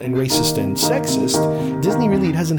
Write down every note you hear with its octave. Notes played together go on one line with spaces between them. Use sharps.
C3
D#3 A#3 D#4
C3
D#3 A#3 D#4
C3
D#3 A#3 D#4
C3
D#3 A#3 D#4
F2